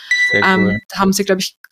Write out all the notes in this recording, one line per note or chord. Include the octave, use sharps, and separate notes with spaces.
B6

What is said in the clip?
Sehr Ähm, da haben sie, glaube ich,